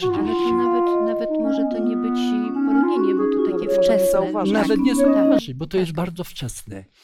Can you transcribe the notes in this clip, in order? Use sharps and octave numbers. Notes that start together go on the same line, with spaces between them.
F#4 F#5
F4
D#4
F4 F#5
F#5
F5
D#5
D#4
C#4
C#4
B3
A#3 F4
B3
C#4
C#4 D#4
C#4
F4
C#4 F#4
D#4 G#4
F4 F#4
G#4
C#5
D#4
C#4
C#4
B3
C#4
C#5
C#4 D#5
D#4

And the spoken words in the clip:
30. Ale to nawet, nawet może to nie być poronienie, bo to takie Nawet może nie wczesne. zauważyć. Nawet nie Tak, zauważyć, bo to tak, jest bardzo wczesne.